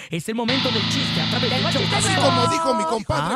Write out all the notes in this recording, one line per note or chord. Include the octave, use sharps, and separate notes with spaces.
E2 A2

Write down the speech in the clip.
Es el momento del chiste a través Tengo del show. chiste Así nuevo. como dijo mi compadre.